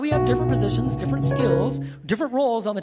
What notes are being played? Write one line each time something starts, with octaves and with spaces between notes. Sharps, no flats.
B1 F#4
A#2
B1
A#2
C#2
C#3
C#2
C#5
C#3 B4
A#4